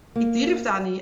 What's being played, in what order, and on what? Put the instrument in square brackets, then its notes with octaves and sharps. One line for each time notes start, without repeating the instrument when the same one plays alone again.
[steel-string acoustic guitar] A#3